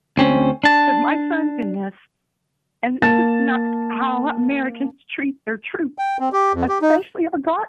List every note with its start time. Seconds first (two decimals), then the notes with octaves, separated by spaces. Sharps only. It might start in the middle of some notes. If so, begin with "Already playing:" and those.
0.18 D2 C4 C#4
0.64 D4 A5
3.02 A#3 A5 A6 E7
5.98 G5
6.20 C4
6.33 G4
6.53 F2
6.68 G4
6.82 D#4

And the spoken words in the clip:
because my son's in this, and this is not how Americans treat their troops especially our guard.